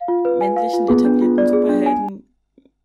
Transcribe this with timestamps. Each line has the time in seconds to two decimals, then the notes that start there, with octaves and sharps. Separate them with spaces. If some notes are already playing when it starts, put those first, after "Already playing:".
Already playing: F5
0.08 F4
0.25 B4
0.41 G#5
0.56 F5
0.73 F4
0.88 B3 G#4
1.05 D4
1.21 F4
1.38 D5
1.53 G#4
1.69 D4
1.86 G#5